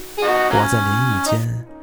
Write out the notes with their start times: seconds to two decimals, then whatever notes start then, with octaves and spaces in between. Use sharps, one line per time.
0.18 G#4
0.22 D#4 F#4
0.50 F#3 A#3 C#4
1.26 D#4